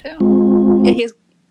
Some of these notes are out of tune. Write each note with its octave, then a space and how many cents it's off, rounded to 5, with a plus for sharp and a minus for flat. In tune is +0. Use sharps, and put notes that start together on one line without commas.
G#3 +0 C4 +5 F4 +20